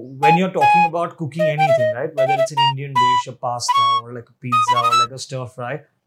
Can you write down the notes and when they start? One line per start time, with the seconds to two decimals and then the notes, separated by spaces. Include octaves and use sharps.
0.23 G#5
0.61 G#5
1.39 D#5
1.58 G5
1.68 E5
1.79 D#5
2.18 E5
2.28 G5
2.38 E5
2.57 A#5
2.96 B5
3.69 B5
3.74 C#6
4.52 D#6
4.67 B5
4.75 C#6
4.83 D#6
4.91 E6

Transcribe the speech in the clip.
when you're talking about cooking anything, right, whether it's an Indian dish, a pasta, or like a pizza, or like a stir fry,